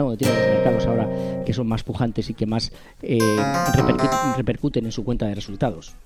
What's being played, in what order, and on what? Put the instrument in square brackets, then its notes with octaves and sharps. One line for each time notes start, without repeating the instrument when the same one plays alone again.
[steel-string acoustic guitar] F#2 C3 C4 A#4 D#5
[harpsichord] C5
C#3
F3
G5
B1
C3
C4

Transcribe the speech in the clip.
donde tienen los mercados ahora que son más pujantes y que más eh, repercu- repercuten en su cuenta de resultados.